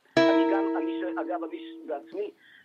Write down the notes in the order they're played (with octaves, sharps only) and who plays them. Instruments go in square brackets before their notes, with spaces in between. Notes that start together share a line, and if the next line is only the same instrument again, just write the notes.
[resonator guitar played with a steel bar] E4 A#4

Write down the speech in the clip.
אני גם, אני, אגב, אני בעצמי